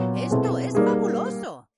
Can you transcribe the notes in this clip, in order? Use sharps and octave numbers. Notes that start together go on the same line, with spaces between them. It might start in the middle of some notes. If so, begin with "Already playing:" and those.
Already playing: A#2 F#3 B3
B2 G#3 C4 E4 A4
G3 A#3 D#4 G#4